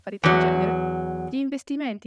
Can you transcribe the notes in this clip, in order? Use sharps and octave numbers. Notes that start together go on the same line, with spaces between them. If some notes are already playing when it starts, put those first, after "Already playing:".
E2 F#3